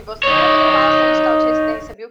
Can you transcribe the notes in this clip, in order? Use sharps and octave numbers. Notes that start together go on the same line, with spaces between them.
D#4 C#5